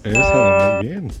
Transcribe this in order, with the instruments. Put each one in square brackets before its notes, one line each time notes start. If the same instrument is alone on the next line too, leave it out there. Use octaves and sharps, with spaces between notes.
[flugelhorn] G3 [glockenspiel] E7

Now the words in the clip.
Eso, muy bien.